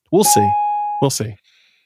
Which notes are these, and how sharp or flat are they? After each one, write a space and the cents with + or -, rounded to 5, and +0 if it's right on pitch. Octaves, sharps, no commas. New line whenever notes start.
G#5 +0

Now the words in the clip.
We'll see. we'll see.